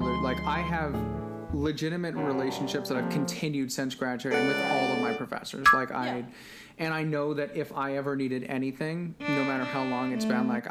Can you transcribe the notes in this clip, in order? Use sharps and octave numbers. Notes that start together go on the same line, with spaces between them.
D2 F3 G#3 C6
A2 D4 G#4
E3
E2
F#2 B2 F3 C#4
G3 E4 A5
C3 F3 A#3 C#4 A4
C#2 A4 D5 F#5
D6 E6 G#6
D4
D4
A3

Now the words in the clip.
the like I have legitimate relationships that I've continued since graduating with Right. all of my professors. Like Yeah. I, and I know that if I ever needed anything, no matter how long it's been, like